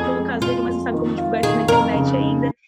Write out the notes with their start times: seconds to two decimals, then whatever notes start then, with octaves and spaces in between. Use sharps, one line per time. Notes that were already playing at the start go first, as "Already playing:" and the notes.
Already playing: F2 G#4
0.17 G#3
0.42 F2 F4
0.67 F2
0.92 D#3
1.18 F4
1.43 D#3 G#4
1.68 F2 A#4
1.94 C#3
2.19 D#4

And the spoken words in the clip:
um bolo caseiro, mas não sabe como divulgar isso na internet ainda.